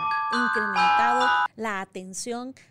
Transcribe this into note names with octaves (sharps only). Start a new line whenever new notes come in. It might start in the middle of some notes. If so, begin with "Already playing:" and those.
Already playing: A5 D6
G#6
C6 D#6 F#6 G6
G#6
G#5 B5 E6 G6
B5 D#6 F#6